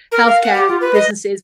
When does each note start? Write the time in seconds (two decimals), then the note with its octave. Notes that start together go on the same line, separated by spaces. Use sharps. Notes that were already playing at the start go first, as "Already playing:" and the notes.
0.12 A#4
0.27 F5
0.43 F#5
0.54 G4
0.68 F4
0.81 B4
0.94 D#5